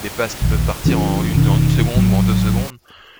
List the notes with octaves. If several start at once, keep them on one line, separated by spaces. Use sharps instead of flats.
A#1 D#2
G1 D3 F3 C#4
E1 B2 D#3 C#4
A1 A2 E3 F#3